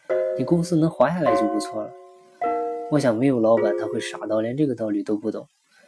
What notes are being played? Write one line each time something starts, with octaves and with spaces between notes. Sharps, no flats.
F#4 C5 D#5
F#4 C#5 F5 C6
D#4 A#4 F5
F4 G#4 C5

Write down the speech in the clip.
你公司能活下来就不错了。我想没有老板他会傻到连这个道理都不懂。